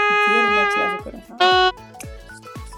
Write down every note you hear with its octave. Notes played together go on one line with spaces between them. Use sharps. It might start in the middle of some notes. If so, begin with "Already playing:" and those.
Already playing: G#4
F#4